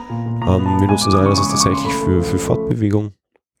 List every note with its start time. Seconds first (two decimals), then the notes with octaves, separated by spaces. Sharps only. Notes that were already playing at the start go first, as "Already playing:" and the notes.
Already playing: B3 A#5
0.09 A#2
0.26 A#2
0.41 A#2 A#5
0.58 B3
0.66 A5
0.73 B3
0.89 G#3 G#5
1.01 D6
1.05 E3
1.13 D#6
1.21 C#3 C#6
1.37 G#3 C#6
1.50 G#3 D6
1.60 C#6
1.69 C#3 C6
1.84 A3 B5
2.01 A3
2.17 F3
2.32 C#3
2.48 A3